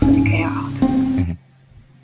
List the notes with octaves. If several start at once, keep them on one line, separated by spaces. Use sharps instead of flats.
G#2 C#4
C4